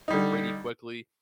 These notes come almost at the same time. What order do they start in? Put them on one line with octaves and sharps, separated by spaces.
D#4 G3 D3